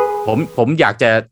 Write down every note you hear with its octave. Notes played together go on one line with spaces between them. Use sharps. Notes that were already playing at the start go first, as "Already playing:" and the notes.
Already playing: G#4 B4